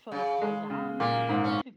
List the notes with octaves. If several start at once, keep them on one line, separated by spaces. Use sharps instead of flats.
C#3
G#3
C#3
A#2 A#3
G#2
C#4